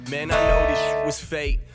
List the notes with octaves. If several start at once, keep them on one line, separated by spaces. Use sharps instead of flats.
D3 A3 D#4